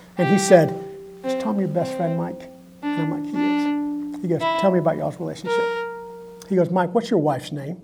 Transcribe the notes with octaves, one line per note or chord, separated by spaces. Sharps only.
G4
C4
C4
D4
D4
E4
A#4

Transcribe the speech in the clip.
and he said, Is Tom your best friend, Mike? And I'm like, He is. He goes, Tell me about y'all's relationship. He goes, Mike, what's your wife's name?